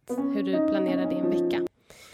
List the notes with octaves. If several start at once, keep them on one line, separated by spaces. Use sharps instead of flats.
B3
C#4
D#4
C#4
D#4
C#4
F3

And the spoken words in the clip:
hur du planerar din vecka.